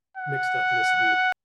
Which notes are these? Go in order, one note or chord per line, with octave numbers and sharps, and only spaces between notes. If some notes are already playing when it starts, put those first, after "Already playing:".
F#5